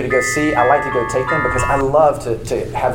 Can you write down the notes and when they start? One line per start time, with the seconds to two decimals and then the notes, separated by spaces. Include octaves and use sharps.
0.10 D#6 A6 B6 C7
0.24 B6
0.57 A5 D6 G#6
0.92 C#6
1.27 B5 D#6 F6 A6 A#6 C7
1.58 B5 C#6 E7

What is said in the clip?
to go see, I like to go take them because I love to, to have